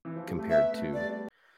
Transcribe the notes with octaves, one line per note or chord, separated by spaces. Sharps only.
E3
F3
G3
A3
B3 E5
A3
G3 D5
G3